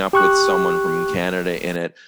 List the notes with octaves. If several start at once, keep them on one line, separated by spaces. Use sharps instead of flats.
G4 C#6 F#6